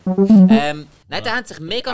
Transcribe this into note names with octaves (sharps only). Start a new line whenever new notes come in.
F#3
G3
A3
G3
F#3
A3